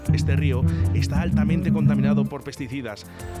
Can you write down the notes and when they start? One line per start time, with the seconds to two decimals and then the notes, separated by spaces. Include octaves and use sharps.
0.08 F#2 D#3
0.26 F#2
0.43 F#2
0.62 F#2 E3
0.80 F#2
0.97 C#3
1.15 D#2 F#3
1.32 C#3 G#3
1.51 C#3 F#3
1.67 C#3 G#3
1.85 C#3 G#3
2.04 C#3 G#3